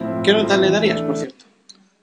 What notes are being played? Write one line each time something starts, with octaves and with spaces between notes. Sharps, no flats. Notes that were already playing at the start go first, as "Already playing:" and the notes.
Already playing: A2 F3 C4 E4
A2
F3 C4 E4
E3
A3 D4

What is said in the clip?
¿Qué nota le darías, por cierto?